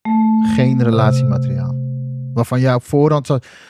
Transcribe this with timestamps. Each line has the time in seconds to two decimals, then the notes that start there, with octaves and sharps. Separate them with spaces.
0.05 A3
0.93 C3